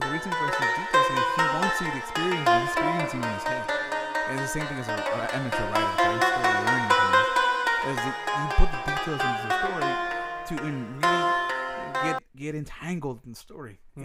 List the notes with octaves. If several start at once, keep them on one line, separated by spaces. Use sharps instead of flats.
B2 A4
B4
F#3
A4
A#4
E3 C5
B4
C4 A#4
A4
A#3
G#4
A#3
F4
G3 E4
D4
D#3 D#4
D#4
C#3 D4
D#4
C#3 D#4
D#4
D3 D4
D#4
D4
D3 C#4
D4
F3 D#4
E4
F3 F4
F#4
E3 F#4
A#4
C4 B4
C5
B3 B4
A#4
D#3
G#4
G#3 G#4
G4
E3 G4
G4
G#4
G#3 G4
F#4
F3
F4
D#3
D#3
C3 F4
C3
C4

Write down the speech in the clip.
The reason he goes into details, he he wants you to experience what he's experiencing in his head, and it's the same thing as a, a amateur writer. So I'm still learning from this. As the, you put the details into the story to and really you know, get get entangled in the story, Hmm.